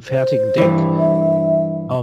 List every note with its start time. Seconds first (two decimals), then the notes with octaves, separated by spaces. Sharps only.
0.09 C5
0.58 G2 E3
0.98 E5